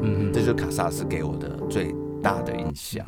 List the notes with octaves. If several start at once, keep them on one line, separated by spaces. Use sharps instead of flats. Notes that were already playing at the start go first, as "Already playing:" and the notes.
Already playing: F2 D3 G3
F2 D3 G3
F2 D3 G3
F2 D3 G3
A#2 F3 A#3 D4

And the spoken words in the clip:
嗯嗯，这就是卡萨斯给我的最大的印象。